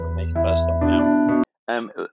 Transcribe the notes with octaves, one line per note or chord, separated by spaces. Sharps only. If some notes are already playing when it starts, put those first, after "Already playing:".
Already playing: E2 B4
E2 E4
B2 D4
E4
D4
B2